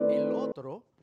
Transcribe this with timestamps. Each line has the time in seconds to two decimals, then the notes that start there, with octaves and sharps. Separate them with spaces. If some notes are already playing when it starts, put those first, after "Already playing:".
Already playing: D#3 A3 C4 E4 B4 D5